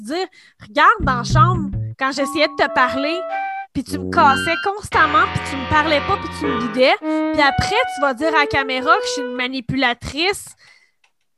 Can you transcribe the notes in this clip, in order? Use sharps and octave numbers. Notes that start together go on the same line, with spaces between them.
C#3 G3
B2 F#3
G3 E4
A2
D4 C#6
E5
G5
F#2
F6 G6
F2 G#2 D3 F3 C5 F#5 A#5 D6
A#2 C#3 F#3
C3 E3 C#4 D#4 G#4 A#4
D#4
F#5
A4
B4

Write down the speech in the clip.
dire Regarde dans la chambre, quand j'essayais de te parler, puis tu me cassais constamment, puis tu me parlais pas, puis tu me boudais. Puis après, tu vas dire à la caméra que je suis une manipulatrice.